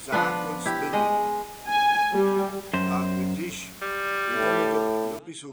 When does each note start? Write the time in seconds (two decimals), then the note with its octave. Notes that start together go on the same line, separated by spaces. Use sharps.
0.12 F3 B3 D4 B4
0.66 E4 G4
0.93 G#3 D#5
1.68 G#5
2.14 G3
2.73 F#2 C5
3.82 G3
4.32 A2